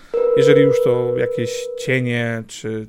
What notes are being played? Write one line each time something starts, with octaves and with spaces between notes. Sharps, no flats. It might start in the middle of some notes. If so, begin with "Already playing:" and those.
A#4 B4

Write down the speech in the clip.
Jeżeli już to jakieś cienie, czy.